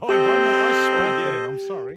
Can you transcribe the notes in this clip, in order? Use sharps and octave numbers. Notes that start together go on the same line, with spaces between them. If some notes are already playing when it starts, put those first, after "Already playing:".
C4 G4 A4 C5 D#5